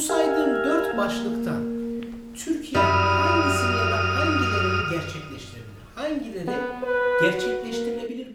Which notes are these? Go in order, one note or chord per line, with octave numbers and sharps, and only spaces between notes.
G4 A#4 E5 F5 G#5
A#3
F#2 G3 E4 D#6 F6
B3
B4
F#4
A#3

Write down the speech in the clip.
saydığım dört başlıktan Türkiye hangisini ya da hangilerini gerçekleştirebilir? Hangileri gerçekleştirilebilir